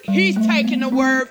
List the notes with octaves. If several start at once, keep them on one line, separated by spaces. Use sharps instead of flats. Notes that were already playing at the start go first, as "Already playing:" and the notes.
G3
A3
B3
C4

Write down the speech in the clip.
he's taking a word